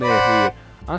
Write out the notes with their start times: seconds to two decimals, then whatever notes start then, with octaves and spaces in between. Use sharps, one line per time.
0.01 D5
0.04 B5
0.07 C5
0.10 F#5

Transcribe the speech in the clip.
de decir, ah,